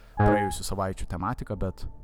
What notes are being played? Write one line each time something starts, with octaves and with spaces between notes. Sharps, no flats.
G#2 G#5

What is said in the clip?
praėjusių savaičių tematika, bet